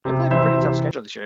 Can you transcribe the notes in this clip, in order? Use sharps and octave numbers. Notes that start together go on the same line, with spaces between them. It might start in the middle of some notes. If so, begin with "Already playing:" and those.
C3
E3 C5 E5
C3